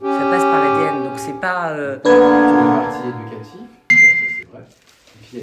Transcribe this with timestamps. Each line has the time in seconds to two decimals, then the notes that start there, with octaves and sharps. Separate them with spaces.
0.03 C#4 G4
2.05 D3 A#3 B3 D4 B4 G#6
3.90 C7